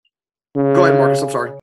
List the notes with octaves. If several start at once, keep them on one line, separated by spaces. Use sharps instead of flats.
C#3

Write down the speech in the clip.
Go ahead, Marcus. I'm sorry.